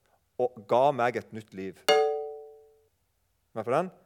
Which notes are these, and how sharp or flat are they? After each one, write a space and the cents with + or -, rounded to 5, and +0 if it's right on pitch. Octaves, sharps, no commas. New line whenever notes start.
A4 +0 D5 -10 F#5 +30